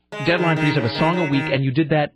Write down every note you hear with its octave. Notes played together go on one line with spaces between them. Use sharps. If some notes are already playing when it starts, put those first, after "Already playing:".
G#3
D#3
D#3
C#3
D#3
F#3
D#3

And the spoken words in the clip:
deadline for yourself a song a week, and you did that.